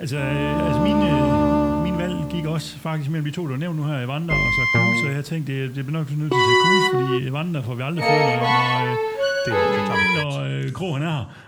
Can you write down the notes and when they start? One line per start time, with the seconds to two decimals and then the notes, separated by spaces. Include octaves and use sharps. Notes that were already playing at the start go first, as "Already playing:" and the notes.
0.18 D2 D4
4.30 G1 C6
4.74 A#2
6.31 F#4 B5
8.00 A#3 A4 A#4 D#5 C#7
8.42 F#5 A5 B5 C#6
8.79 A4
9.17 C#5 F#6
9.52 G#4 A4 B4
9.90 A#4 B5 G#6 D7